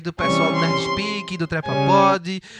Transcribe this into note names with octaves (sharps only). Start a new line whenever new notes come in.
C3 E3 G3 C#4 C#6
C6
C#3 G3 C#4 G#5